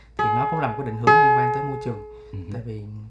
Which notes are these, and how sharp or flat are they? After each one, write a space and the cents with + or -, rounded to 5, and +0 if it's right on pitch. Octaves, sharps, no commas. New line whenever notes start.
G#4 +35
G#4 +40